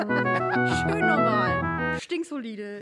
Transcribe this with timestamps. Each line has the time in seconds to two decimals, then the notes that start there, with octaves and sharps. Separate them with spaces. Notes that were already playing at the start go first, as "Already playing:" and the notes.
Already playing: G#3
0.09 B2 B4
0.25 F#4 C#5
0.40 F#4 E5
0.50 G#5
0.55 B2 F#5
0.71 E2 F#5
0.85 E3
1.01 A3 F#5
1.17 B2 E5
1.32 B2 D#5
1.47 E2 C#5
1.62 E2 E4
1.78 B3 D#4